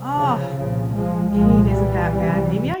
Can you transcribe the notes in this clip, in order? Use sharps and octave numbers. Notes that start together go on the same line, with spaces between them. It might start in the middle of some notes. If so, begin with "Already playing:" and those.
Already playing: C2 C3
C#3 F3
C2 A#2 C#3 F3
F3 G#3
C2 A#2 F3 G#3
E3 G3
C#2 C3